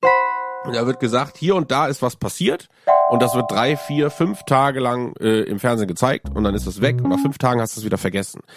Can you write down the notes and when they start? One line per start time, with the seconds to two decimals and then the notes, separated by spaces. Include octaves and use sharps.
0.03 C5 F#5 B5
2.87 D5 E5 F#5 G5 C6
6.24 C#2
6.52 B1
6.82 B2
7.05 C#4